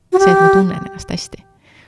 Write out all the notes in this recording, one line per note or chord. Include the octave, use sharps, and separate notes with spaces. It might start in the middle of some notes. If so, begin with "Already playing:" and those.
F#4
G4